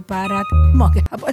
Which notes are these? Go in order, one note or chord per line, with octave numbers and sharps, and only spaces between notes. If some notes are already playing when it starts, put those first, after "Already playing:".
D#6
D#2